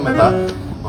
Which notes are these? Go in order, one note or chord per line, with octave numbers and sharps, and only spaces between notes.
C4
D#4
F#3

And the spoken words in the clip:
μετά, ο